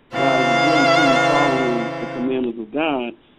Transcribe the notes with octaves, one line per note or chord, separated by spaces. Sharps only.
C#3 E3 C5 F5